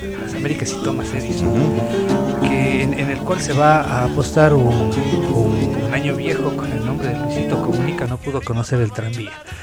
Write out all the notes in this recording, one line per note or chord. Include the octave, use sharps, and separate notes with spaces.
G3
A2
E3
C#4
G3
A2
A3
A#2
F3
A#2
A3
A#2
G3
C#2
C#3
C#2
G3
C#2
C#4
D3
A3
D3
C#4
D3
A3
D2
D3
D4
A3
D2
A3
C#3
F3
C#3
A3
C#3
C#4
D3
F3
G4
C#4
D3
A3
E2
D3
D4
A3
E2
F3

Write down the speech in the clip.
las Américas y Thomas Edison. que en, en el cual se va a apostar un, un- un año viejo con el nombre de Luisito Comunica, no pudo conocer el tranvía.